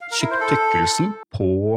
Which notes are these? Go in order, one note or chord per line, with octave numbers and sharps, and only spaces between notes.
F5
A#4
E4
C5
A4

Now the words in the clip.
tykkelsen på,